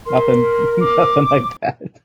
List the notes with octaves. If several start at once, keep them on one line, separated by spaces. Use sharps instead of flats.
A#4 C6
D6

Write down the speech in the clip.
Nothing, nothing like that.